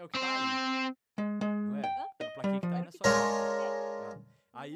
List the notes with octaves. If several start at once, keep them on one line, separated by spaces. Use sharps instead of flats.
C4 C5
G#3
G#3
G5
D#5
G3
F3
G#3 D4 F4 A#4 C#5